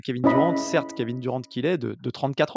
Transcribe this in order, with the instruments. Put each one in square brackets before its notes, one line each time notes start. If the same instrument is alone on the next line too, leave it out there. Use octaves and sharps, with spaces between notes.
[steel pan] C#4 E4 D#5 B5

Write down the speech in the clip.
Kevin Durant, certes Kevin Durant qu'il est, de, de 34